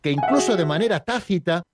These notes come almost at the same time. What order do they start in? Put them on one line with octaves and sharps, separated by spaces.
G#5 F#5 E5 G#4 F#4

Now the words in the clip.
que incluso de manera tácita